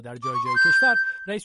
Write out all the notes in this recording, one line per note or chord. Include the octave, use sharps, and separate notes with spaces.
D6
C#6
C6
G6